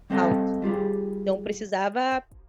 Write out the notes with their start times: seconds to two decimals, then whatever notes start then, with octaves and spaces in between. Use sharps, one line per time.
0.10 G3 C4 A4 D#5 F5 A5
0.62 G3 F4 G4 G#4